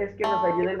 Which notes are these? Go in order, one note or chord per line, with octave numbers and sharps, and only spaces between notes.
A3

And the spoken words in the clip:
es que nos ayuden